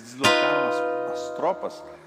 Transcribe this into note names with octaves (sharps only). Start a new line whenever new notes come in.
D#4 F4 B4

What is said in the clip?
deslocaram as, as tropas